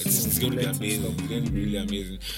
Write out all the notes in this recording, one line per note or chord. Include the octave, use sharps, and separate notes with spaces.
C#3 G3
D#2 G#3
B3
D#2 C#4
C#3 B3
C#3 A#3
D#2
D#2 C#4
B3
C#3
A#3
G2 G#3
G2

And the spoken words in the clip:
It's, it's going to be amazing. Stuff. It's going to be really amazing.